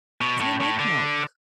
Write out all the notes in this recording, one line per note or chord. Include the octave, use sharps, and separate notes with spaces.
B2
A2
A2
D3